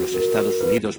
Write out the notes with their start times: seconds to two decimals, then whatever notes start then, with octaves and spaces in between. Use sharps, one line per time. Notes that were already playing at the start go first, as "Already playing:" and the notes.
Already playing: F#4
0.14 A#4
0.61 B4